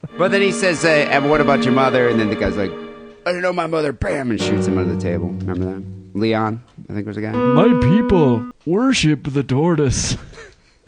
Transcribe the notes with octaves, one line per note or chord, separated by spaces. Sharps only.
D#3 A#3 G#4 D5
G2 F#3 D4 F#4 A#4 D5
B3